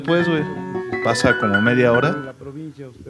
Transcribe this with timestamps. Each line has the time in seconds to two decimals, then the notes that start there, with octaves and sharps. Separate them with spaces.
0.08 G#6
0.20 F#3 A6
0.38 F#3
0.56 F#3
0.75 F#4
0.92 F#4 B6
1.02 B6
1.11 B4 A6
1.20 G#6
1.29 F#4 F#6
1.42 E6
1.47 B4
1.54 F#6
1.66 D3 F#6
1.85 E2
1.94 F#6
2.02 D3 E6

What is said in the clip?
pues, güey. Pasa como media hora.